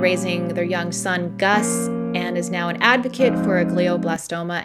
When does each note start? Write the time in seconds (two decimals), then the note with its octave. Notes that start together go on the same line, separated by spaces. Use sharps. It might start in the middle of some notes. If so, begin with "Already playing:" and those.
Already playing: A#2 G3 C#4
1.53 F3 A#3 C#4
3.19 F3 G#3 C4 D#4